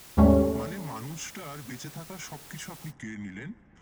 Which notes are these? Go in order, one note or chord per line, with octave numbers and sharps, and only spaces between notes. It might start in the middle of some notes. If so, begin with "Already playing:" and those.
D#2 G#2 G3 A3 C#4